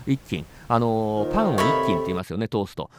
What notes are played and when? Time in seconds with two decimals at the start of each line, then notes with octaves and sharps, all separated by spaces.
1.17 D#2 D#3 F4 C5
1.58 C3 A4 C#5 E5 B5